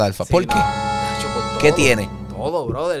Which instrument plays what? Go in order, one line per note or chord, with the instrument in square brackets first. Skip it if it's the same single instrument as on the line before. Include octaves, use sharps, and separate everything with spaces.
[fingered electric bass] C2 G#2 [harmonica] A4 C#5 E5 [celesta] G#5 F6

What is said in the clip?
alfa. Sí, ¿Por no, qué? Por ¿Qué tiene? Todo, brother.